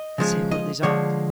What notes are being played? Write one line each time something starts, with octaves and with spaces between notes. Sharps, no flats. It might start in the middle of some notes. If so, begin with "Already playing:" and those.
Already playing: D#5
C#3 F3 G#3
D#5
D3 F3 G#3 C#5